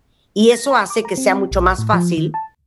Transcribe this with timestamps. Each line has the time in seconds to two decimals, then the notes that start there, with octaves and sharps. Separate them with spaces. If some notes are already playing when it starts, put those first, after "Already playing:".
0.52 A#6
0.71 A#5
0.90 D6
1.05 A#5
1.18 C4
1.51 A#1
1.79 A2
1.93 F3
2.18 D#3
2.34 A5